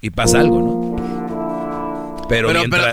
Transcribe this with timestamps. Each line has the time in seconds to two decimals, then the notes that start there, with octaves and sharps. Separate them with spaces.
0.24 F3 A#3
0.88 C2 D3
1.29 D3 E4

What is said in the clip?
y pasa algo, ¿no? Pero,